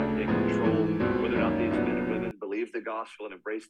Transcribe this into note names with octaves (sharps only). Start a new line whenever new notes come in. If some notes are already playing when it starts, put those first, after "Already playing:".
Already playing: D2 C#3 A3 D4
A2 F3 G#3 B3
G#2 E3 A3
C#2 B2 G3 C4
F#2 D#3 G3 A#3 C#4
C2 A#2 F#3 B3 D4
A#2 F#3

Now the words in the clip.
I can't control whether or not these men and women believe the gospel and embrace